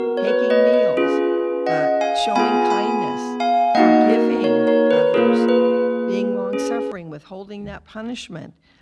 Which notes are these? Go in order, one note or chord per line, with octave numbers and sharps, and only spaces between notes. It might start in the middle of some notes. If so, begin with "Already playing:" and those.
Already playing: B3 F#4 A#4
C#5
B4
B4 D#5
B4
C#4 F4 G#4
D#5 F#5
F5 G#5
B3 F4 G#4 G#5 B5
G#5 B5
F5 G#5
A#3 D#4 F#4 D#5 F#5
A#4
A#4 C#5
A#4 C#5
B4
A#3 F4 G#4 A#4
B4
C#4 G#4